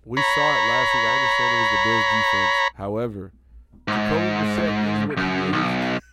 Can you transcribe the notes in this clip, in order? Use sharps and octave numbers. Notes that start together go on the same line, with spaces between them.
C#5 A#5 B5
G#2
F#2
B1